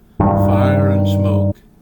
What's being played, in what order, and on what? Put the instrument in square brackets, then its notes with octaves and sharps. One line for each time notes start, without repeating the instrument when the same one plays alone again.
[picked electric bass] G2 D#3